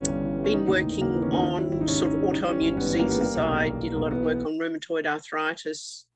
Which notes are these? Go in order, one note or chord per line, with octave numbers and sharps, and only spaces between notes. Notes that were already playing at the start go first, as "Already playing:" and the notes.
Already playing: G1 E3 G3 C#4
G2
E3
G3
C#4
E3 D#4
D#2
D#2
C#3 A#3
E3 B3
C#4
D#2 D#4
D#3 E4
G3 E4
G#1 E4
D#4
G#2 C#4
D#4
D#3
G3
E3 D#4
G3 C#4
G#1 C#4
G2 B3
E3
A#3
G3 B3
G3 A#3
B1
B1
B2
G3
B1
E3 B3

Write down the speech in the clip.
been working on sort of autoimmune diseases. I did a lot of work on rheumatoid arthritis.